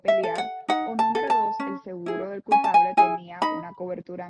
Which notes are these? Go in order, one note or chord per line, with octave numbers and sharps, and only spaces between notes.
E5
A4
F#5
D#4 F#5
A5
A4
A5
C#4
E4 G#4
C#4 G#5
A5
G#5
E4 G#4 G#5
D#4 B5